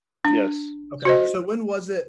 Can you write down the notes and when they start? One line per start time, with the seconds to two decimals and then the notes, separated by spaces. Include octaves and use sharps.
0.25 D4
1.05 F#4 C5 D#5